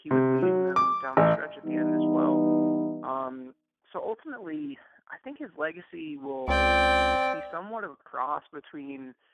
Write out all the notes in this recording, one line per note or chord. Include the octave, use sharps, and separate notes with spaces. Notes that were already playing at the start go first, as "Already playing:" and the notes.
C3
F#3
D6
A1
E3 G3 B3 D#4
C#2 C4 D5 G5